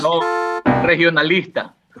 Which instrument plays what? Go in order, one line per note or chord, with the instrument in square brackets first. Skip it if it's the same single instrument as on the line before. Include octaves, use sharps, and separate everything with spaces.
[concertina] F4 A4
[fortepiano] C2 B2 [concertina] D4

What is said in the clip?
no. Regionalista.